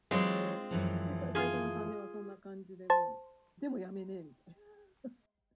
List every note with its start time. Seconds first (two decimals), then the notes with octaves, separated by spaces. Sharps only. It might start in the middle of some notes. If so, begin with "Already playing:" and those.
0.11 E3 F#3 G#3 C4 F4 C#5
0.71 F#2 E3 F3
1.35 F4 G#4
2.90 C5 A5